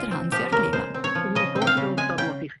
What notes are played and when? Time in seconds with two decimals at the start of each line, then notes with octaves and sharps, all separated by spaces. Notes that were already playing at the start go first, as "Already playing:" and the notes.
Already playing: C#3 G#3 F4
0.11 C4
0.32 F3 G4
0.52 C#3 A#4
0.73 G#3 C5
0.94 C4
1.04 C#5
1.15 F3
1.35 C#3 D#5
1.56 C4
1.62 G5
1.67 F5
1.77 C#3
1.97 G#3 G#5
2.18 C#3 G5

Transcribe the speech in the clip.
der Hans-Jörg Lehmann. Im Vordergrund steht mal sicher